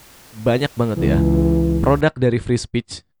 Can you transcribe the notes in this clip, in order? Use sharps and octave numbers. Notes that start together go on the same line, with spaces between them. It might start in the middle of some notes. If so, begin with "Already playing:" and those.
C#2 E3